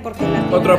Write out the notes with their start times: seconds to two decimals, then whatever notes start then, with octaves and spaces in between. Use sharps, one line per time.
0.19 C#3 E3 D4
0.36 A2
0.52 A2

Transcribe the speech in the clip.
porque la tira, Otro la